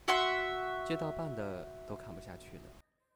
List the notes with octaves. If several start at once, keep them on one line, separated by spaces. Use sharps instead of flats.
F#4 E5 F#5 C6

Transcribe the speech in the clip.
街道办的都看不下去了，